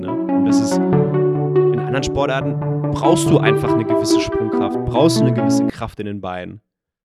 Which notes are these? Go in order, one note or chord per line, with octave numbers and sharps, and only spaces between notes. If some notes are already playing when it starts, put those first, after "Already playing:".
Already playing: F#3 C#4
E4
C#4
C#4
F#3
D3
F#4
D3
F#4
F#4
D3
D3
D3
D3
D3
E4
D3
G4
E4
E4
E4
G4
B3
B2
E4
A3
C#4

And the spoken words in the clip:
Ne? Und das ist in anderen Sportarten brauchst du einfach eine gewisse Sprungkraft, brauchst du eine gewisse Kraft in den Beinen.